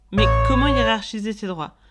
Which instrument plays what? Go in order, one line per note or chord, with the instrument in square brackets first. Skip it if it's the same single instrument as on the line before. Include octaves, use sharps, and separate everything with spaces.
[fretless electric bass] A1 [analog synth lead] C#5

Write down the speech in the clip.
Mais comment hiérarchiser ces droits?